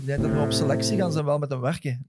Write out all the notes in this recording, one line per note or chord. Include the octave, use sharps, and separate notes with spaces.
A2 C3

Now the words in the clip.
Ik denk dat we op selectie gaan ze wel met hem werken.